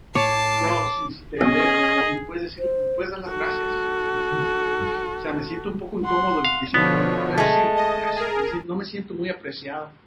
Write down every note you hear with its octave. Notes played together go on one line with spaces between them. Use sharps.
A2 C#5 A5 D6 C7
B1 C#4 G#4 D#5
C5
F#4 A4
F#5 C6
F5
B2 D3 F3 B3 C#5
G#3 A3 A5
D#5
G#4 A#4